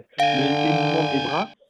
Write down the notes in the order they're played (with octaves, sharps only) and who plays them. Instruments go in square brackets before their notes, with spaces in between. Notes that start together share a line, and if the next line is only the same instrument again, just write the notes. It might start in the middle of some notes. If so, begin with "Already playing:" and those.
[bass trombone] D3 [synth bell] F5 [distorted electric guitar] G5 G#5